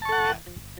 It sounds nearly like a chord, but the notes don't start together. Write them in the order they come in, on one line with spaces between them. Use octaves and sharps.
A5 C#6 A4 F#5